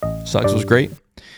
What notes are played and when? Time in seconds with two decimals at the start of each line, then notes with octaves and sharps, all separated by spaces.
0.03 A1 D#5
0.44 G2 D5